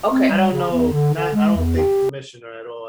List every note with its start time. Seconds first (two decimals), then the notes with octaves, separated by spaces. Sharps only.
0.08 C4
0.29 G3
0.51 C#3
0.71 E2
0.92 D3
1.14 D3
1.34 G#3
1.56 E2
1.77 G4